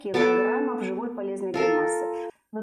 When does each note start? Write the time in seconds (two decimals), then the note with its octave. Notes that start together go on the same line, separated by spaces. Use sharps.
0.14 B3 A4 A5 D6
1.54 F4 A4 A#4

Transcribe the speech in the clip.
килограммов живой полезной биомассы. Вы